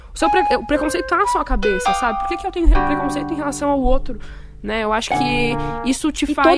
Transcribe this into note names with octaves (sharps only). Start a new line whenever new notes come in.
G#5
C5
B5
B4
F5 G5 D6 D#6
D3 G3 F#4 G4
A#2 D3 F#5 G#5
A#3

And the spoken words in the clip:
O seu pre, o preconceito tá na sua cabeça, sabe? Por que que eu tenho preconceito em relação ao outro? Né? Eu acho que isso te e faz.